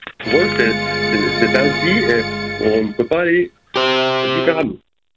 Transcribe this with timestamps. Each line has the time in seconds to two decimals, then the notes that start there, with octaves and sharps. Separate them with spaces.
0.24 G1 G#3 F4 A6 C#7
3.76 G4 C5